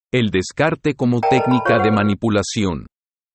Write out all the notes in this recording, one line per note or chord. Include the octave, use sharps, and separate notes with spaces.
A#4 D5 E5 G5 A5 A#5
A4 B4 D#5 A5 A#5
A5 B5
F4 C5 C#5 F5 C#6
G#4 B4 F#5
B4